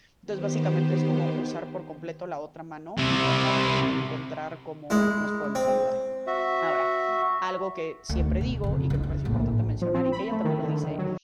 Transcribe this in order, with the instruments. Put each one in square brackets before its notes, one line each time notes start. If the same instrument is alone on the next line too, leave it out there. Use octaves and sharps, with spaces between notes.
[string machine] D#3 B3 G4 C5
[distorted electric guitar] C3 E4
[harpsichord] G#3 E4
C4
[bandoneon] F#4 E5
[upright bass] D2
B2
F2 C#3
F3 D4
E4
A#1 A2
[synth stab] F3
C4
B5
A3
D#3
D3
D#3
F#3